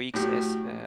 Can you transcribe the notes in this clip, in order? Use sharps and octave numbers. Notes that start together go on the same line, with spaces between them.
A2 F#3 G4